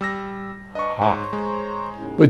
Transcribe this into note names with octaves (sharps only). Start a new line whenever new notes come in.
G3 E6 A#6
D4 B4 D5 D#5 C#6
G#2 C5 C#5 A#5
G#3
D#2 A2 C#3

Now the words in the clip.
Hot. But